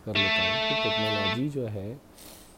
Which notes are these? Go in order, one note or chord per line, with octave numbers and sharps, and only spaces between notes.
A3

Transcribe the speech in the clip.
कर लेता हूँ कि टेक्नोलॉजी जो है